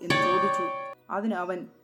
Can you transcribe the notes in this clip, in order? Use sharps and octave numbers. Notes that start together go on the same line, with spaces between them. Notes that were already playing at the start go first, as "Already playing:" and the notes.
C#5 D5 G5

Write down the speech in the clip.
എന്ന് ചോദിച്ചു. അതിന് അവൻ